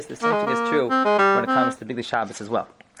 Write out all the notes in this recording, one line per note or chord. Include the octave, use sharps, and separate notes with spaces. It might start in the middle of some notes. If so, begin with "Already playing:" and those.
A#3
G#3
A#3
C4
G#3
G3
C4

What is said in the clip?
The same thing is true when it comes to Big Shabbos as well.